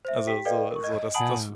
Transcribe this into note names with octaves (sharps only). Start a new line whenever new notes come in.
C5 E5
G4 G5 B6
A4 B4 D5 D#5 F5 G5
A#4 C#6
D#5
F#5 G#5 A5 B5 D#6 F#7